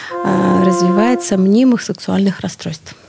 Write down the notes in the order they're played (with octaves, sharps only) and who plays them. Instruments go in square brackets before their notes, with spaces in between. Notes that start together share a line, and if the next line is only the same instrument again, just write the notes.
[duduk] F4 [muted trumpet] C5